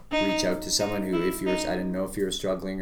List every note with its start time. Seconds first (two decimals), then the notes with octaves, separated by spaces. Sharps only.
0.12 D#4
0.79 D#4
1.13 E4
1.47 D#4